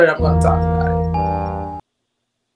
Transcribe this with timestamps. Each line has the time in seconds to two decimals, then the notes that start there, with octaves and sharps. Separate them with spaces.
0.19 G1 E2 E3 A#3
1.14 G2 G#5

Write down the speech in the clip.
it, I'm going to talk about